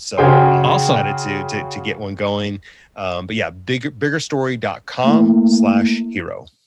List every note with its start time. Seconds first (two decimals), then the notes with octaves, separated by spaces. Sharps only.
0.17 C#3 F#4 G#4 G5 C6
5.04 A3 A#3 E4